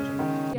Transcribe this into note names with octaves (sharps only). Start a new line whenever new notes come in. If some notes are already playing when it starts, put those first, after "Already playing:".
Already playing: C#3 G#3 C#4
D#3